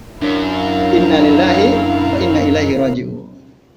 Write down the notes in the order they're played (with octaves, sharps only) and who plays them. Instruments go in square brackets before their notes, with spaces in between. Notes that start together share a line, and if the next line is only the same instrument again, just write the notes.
[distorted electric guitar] F#2 [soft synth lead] D4 [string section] E4 A#4 F5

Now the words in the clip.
Inna lillahi wa inna ilaihi raji'un.